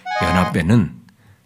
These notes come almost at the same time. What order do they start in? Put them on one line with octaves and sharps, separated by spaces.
F#5 G#5 D#5 C6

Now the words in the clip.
연합에는